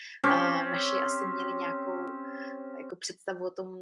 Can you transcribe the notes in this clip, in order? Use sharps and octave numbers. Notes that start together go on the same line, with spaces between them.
C4 C#4 G4